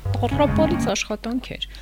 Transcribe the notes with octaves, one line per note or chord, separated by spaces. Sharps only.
G2
F1 C#3 C#4
F#1 F#2 G#3 A3
A1 D#3 C#4
A#3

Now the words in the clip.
տառապալից աշխատանք էր։